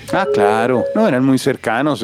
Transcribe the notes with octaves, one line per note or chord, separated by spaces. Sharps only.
C#5
G#4
B4
B4
C#5